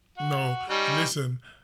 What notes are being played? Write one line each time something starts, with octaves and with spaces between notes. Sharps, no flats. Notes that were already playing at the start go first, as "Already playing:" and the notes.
F#4
G3 C#4 D#4